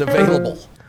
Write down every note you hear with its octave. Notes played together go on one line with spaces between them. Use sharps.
C#4
G3
F3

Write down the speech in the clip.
available.